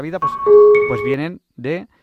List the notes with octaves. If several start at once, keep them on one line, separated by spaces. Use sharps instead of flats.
C#6
G#4
C#7